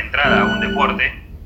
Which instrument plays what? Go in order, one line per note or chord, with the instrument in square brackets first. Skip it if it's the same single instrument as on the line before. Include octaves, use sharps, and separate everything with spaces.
[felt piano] C2 A3 [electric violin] F#6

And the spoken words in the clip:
entrada a un deporte